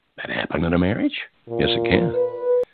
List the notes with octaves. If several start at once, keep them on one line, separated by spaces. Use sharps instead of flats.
A#2
B4